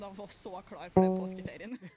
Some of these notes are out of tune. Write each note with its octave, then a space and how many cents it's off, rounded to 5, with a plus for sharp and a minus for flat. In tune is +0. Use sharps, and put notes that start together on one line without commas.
F#3 +15